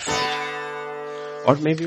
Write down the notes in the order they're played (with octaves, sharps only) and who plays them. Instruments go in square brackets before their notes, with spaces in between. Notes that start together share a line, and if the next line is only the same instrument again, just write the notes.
[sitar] D3 B3 A4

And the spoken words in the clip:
5. Or maybe